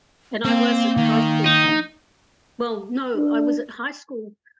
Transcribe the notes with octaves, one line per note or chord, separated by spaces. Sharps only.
A#3 C4
D#3
D#4
D4